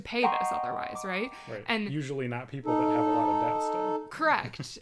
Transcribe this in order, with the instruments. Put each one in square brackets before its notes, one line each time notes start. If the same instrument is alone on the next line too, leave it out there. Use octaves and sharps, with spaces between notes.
[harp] D#5 F#5 G5 A#5 C6 C#6
D6
[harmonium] D#4 A4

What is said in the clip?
pay this otherwise, right? Right. And usually not people that have a lot of debt still. Correct.